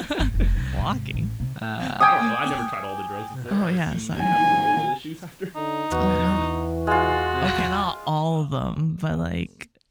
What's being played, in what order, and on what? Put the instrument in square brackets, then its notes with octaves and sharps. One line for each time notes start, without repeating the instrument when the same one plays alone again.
[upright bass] G1
F1
C2 C#4
G#1 C3
A1
C3
[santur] G5 G#5 D6 D#6
[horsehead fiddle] G#5
[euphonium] D3 [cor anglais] D#4
[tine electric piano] E2 [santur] F#4 [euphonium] B4
[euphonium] E3
[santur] G#3 F4 [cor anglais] F#4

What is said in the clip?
Walking. I Uh, don't know. I never tried all the drugs before. Oh, I yeah, seem- sorry. Have some mobile issues after. Oh no. Okay, not all of them, but like